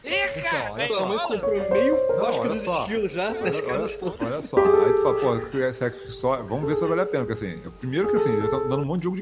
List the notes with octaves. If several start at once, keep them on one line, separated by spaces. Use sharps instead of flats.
C#5
C#5
D5
C5
C#5
C5
A#4
A4
G#4
G4
G#4
A4
A4
G#4
G#4
A4
G#4
A4
G#4